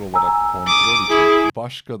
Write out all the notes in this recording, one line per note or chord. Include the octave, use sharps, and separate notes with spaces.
G#5 A#5 E6
D6 D#6
E4 G#4